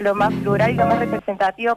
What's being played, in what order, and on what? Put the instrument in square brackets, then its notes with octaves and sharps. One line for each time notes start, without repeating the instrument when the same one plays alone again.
[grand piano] C#2 C3 F3 C4 F4
G1 F2 C#3 G3 C#4
[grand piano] G#2 F3 A#3 C#4 [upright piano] C#5 F5